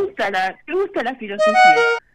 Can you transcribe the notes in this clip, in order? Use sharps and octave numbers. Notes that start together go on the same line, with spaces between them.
D#5
F#5
A#4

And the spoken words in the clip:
gusta la, te gusta la filosofía?